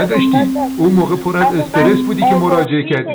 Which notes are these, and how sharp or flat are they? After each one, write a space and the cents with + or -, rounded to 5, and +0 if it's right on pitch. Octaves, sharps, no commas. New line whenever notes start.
C4 +15
C4 -40